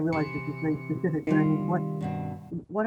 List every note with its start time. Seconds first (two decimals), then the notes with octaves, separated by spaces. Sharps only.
0.13 C3 E3 C#7
1.27 C3 D#3 G3 F4
2.01 G2 B2 C4